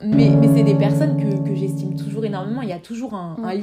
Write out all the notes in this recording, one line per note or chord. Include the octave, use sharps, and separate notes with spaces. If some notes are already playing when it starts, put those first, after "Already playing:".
D3 E3 A3 C#4 D4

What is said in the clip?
Mais, mais c'est des personnes que, que j'estime toujours énormément. Il y a toujours un, un Mhm.